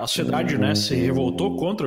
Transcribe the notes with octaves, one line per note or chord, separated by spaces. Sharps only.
B1
G#2
F2
F2